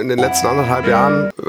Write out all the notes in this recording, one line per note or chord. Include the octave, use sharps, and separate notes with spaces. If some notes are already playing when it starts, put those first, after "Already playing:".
F2 E4 F#5
G3 A#4